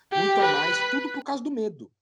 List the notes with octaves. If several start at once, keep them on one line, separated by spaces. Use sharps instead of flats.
G4
B4